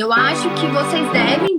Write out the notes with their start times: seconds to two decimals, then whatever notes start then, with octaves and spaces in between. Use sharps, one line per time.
0.16 D3 G3 B3 C#6 D#6
0.64 C#6 D#6
1.11 D3 F3 G#3 C#4 E4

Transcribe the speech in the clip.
eu acho que vocês devem